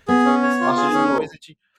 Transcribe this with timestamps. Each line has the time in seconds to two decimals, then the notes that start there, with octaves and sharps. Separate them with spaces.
0.08 B3 G#4
0.25 C#4
0.43 C#5
0.60 F4
0.77 G#4
0.94 C#4